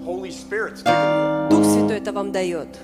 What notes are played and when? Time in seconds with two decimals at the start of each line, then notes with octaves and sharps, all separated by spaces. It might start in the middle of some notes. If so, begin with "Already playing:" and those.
0.86 D#3 D5 F5
1.50 G#2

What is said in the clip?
Holy Spirit's given you that. Дух Святой это вам дает.